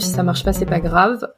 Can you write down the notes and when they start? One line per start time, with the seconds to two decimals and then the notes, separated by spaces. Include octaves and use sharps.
0.03 F#3
0.14 C3
0.44 A1
0.55 F#3
0.68 D#3
0.82 D1